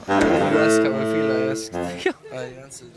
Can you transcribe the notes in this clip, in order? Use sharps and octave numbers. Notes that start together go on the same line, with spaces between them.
G2
A2
F2
G2
A2
A2
F2